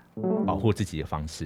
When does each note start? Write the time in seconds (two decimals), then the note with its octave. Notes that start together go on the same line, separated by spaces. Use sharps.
0.17 A2
0.24 F#3
0.30 A3
0.37 G3
0.43 G2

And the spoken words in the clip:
保护自己的方式。